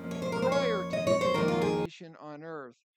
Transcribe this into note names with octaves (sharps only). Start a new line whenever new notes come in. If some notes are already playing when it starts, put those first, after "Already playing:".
Already playing: F2 F3 A#3 C#4
C#5
C5
A#4
C5
C#5
D#5
C#5
C5
F2 D#3 A#3 D#4 A#4
F4
G#4